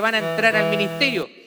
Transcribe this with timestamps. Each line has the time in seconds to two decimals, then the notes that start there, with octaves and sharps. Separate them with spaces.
0.19 E3
0.50 E3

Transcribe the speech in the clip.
van a entrar al ministerio.